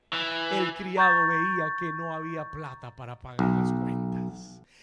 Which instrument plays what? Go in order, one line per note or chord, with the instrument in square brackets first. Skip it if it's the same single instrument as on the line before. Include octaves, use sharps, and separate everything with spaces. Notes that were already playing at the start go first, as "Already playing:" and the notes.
[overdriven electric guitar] E3
[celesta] A#5 C#6 G6 A6
[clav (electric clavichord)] B1